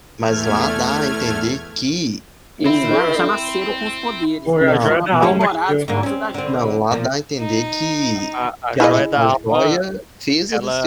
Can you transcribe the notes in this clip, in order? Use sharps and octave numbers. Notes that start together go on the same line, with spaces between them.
E2 A3 F6 G#6
C4 E4
C#4 G4 C#5
G#4
G#2 D3 A#3
C4 C#4
D3 C4
A#2 F3 A#3
D#4
E4 G#4 D#5